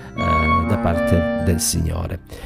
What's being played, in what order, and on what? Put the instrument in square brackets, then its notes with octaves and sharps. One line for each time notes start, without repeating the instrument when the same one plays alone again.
[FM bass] A#3 [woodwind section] C#6
[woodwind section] A#2
C4 D5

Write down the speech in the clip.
eh, da parte del Signore.